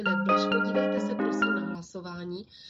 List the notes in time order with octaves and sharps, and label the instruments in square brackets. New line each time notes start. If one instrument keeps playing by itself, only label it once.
[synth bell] G3 [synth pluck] F6
[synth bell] D4 G#4 C5 D#5 [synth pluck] D#6
[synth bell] G3 [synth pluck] F6
[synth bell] D4 G#4 C5 D#5
G#3
C4 D#4 G4
[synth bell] G#3 [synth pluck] F6